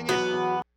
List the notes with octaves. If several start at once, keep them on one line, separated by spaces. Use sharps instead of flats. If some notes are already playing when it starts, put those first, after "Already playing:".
Already playing: E2
F#3 B3
E2